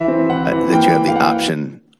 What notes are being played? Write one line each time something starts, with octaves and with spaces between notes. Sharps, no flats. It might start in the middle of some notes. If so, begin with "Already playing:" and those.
Already playing: E3 E5
C4
E3 F#5
E3
A#3 G5
A#3
F5
A#3 F#5